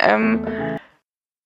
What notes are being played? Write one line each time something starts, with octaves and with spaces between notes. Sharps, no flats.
E2 A3
A3
C#3 E3